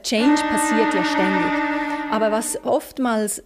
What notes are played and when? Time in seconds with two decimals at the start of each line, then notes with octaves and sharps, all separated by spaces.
0.18 D4 D#4